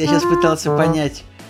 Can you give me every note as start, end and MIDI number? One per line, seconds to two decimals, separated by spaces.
0.06 0.19 62
0.21 0.49 65
0.66 0.78 50
0.80 0.92 52